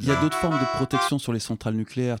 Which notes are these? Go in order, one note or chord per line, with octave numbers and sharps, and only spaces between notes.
D4 E4
E4 F#4
E4 F#4
F4 G4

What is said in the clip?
Il y a d'autres formes de protection sur les centrales nucléaires.